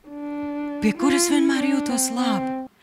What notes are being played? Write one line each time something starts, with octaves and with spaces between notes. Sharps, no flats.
D4
F4
E4
D4
C4
C4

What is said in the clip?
pie kuras vienmēr jūtos labi.